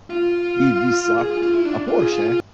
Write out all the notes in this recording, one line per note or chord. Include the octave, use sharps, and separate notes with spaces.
F4
G#4
F4
F4
E4
D4
F4
G#4
F4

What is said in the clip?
hív vissza a Porsche